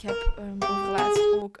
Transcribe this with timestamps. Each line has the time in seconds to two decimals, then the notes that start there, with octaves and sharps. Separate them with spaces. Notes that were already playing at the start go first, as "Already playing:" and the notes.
0.08 A#4
0.62 G4
0.98 G#4
1.16 G#4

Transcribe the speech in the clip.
heb um, overlaatst ook